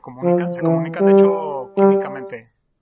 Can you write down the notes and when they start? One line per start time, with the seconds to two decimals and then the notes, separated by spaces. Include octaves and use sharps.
0.23 F3
0.62 E3
1.00 G3
1.78 G3